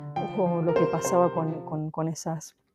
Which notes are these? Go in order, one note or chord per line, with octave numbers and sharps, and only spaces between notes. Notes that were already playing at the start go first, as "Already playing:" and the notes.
Already playing: D3
F3 G5
F3
A#4
C3 C5
C3 C5
F3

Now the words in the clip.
o lo que pasaba con, con, con esas